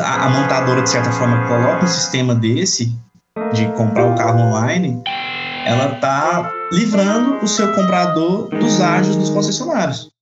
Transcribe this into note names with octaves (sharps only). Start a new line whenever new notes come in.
F3 B3 C#4 G#4 B4 C5
A3 A#3 D#5
E4 F4 G4
B4
B3 G5
F3
A4
D4
D#4
G#3
E5
D#5
D#3 G#3